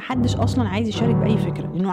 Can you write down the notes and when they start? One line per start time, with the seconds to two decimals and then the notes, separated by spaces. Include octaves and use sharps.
0.10 G#1 C#2 G2
0.92 A1 D2 D3 E3 F#3 G3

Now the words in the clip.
حدش أصلا عايز يشارك بأي فكرة لأنه